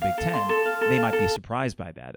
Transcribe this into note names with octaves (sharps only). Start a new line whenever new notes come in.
F5
A4
C6
A4
F5
A4
F5
A4